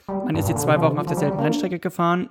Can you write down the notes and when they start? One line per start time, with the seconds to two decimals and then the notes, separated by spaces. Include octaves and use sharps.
0.09 G3
0.34 G2
0.45 A#2
0.56 D3
0.66 C3
0.76 F3
0.81 C3
0.87 D3
0.97 F3
1.07 F3
1.17 G3
1.28 G3
1.39 A#3
1.49 D4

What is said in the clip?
man ist jetzt zwei Wochen auf derselben Rennstrecke gefahren.